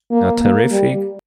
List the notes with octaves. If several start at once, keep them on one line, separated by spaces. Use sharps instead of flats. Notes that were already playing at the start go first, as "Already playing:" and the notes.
A#3
A#3
G3